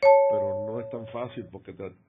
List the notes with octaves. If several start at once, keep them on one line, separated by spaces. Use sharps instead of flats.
C#5 A5